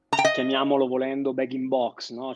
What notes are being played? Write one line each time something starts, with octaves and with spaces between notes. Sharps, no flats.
A#5
G5
D#5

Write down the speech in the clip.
chiamiamolo volendo bag in box, no?